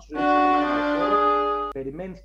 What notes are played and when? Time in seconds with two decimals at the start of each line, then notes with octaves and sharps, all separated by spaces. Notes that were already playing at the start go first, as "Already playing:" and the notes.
0.16 D4 F#4
0.63 F3
1.00 G#4